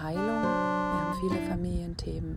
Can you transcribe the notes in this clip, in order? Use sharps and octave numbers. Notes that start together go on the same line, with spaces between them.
D4 A5
F#3 C5 C6
D4 E4 D5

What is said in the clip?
Heilung. Wir haben viele Familienthemen